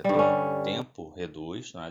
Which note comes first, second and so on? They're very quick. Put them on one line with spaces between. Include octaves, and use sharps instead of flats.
G3 G2 D3 C#4